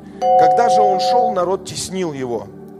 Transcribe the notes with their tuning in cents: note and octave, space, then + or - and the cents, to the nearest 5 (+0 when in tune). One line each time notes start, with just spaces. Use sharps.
C5 +0 F#5 +0